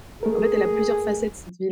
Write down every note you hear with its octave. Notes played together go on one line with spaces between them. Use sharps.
A3 G#4 A#4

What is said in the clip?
en fait elle a plusieurs facettes cette ville.